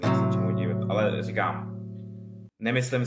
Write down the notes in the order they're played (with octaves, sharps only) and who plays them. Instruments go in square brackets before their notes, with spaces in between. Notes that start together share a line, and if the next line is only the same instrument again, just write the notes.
[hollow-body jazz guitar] A2 C3 E3 F#3